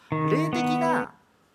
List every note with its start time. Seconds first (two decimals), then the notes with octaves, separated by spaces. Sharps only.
0.12 D#3
0.53 B3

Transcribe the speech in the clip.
霊的な